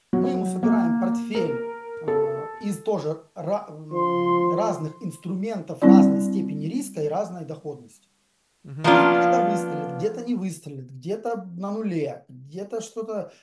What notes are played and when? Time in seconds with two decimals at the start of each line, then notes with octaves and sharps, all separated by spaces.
0.13 F#3
0.63 A#3
1.35 A#4
2.08 A4
3.92 F3 C6
5.82 G3 C4 D4 E4 D5
8.84 F3 A#3 B3 C#4 D4 F4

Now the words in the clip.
мы ему собираем портфель э, из тоже разных инструментов разной степени риска и разной доходности. Мгм. То есть где-то выстрелит, где-то не выстрелит, где-то на нуле, где-то что-то.